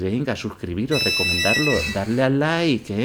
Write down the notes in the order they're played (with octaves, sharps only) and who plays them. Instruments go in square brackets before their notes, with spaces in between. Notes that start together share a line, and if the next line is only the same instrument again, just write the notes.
[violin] B6 E7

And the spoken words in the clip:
Venga, suscribiros, recomendarlo, darle al like.